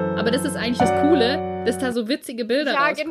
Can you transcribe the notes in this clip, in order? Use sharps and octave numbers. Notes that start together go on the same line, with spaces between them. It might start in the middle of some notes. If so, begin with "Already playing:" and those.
Already playing: F#2 E3 A4 C5
F#2 F#3 D5 F#5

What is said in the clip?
Aber das ist eigentlich das Coole dass da so witzige Bilder ja, rauskommen.